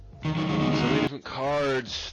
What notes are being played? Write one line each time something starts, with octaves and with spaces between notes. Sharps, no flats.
F1 D#3
D#3 F#3
D#2 D3 D#3 F#3 G#3 D#4
B3 D#4
F1 D#4 F#4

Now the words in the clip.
so many different cards.